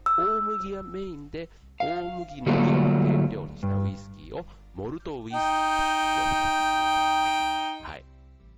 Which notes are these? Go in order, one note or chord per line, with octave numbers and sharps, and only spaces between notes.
E6
F5
D3 F#3 G3 A3 A#3 F4
G2
D#4 G5